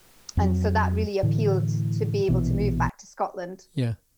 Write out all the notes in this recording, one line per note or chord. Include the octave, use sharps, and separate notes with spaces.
F2 F#3
A2 D3 E3
A#1 B2 E3